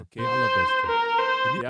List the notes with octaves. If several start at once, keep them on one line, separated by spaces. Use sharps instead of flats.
C5
A#4
C5